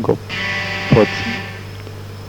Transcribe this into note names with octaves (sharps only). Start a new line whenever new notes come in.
F#3 G3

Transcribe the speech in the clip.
gott på ett